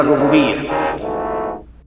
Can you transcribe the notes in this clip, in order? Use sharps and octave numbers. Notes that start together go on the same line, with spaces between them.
A2 C#3
D#2 A#2 C#3
F2 G#2 B2 E3 A3